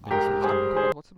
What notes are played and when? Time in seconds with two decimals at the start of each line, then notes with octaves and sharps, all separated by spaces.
0.11 G#2 G4 A#4
0.44 G3 G#4 C5
0.76 G#4 C5